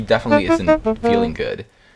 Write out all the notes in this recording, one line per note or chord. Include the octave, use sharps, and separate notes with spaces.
D4
E4
D#4
A3
A#3